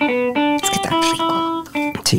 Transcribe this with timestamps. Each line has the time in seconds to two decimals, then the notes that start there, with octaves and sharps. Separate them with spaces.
0.01 D4
0.08 B3
0.36 D4
0.63 G4
0.91 E4
1.19 E4
1.75 D4